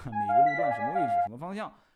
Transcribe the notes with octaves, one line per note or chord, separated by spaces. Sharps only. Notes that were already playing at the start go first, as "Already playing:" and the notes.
G#5
F5
B6
D5
G#5
F5